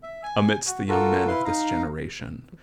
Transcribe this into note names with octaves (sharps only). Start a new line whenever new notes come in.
E5
G#5
F#4
F4 F#4 A4 A#4
E4 B4 F5 C6
D#4 F5 A#5